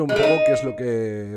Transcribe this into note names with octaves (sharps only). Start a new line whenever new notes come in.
G#3
A3
D#4